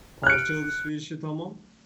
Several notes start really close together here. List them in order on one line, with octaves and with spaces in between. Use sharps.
F6 F#6 C#7 D7